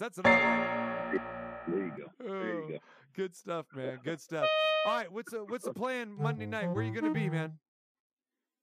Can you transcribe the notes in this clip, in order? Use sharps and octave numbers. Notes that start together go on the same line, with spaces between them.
A#1 C#5 D5 A#5 A6 C7
D#5
D3
G#2
F3
A2
D#4
D#3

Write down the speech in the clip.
That's what I like. There you go. There you oh, go. Oh, good stuff, man. Good stuff. All right, what's the what's the plan Monday night? Where are you going to be, man?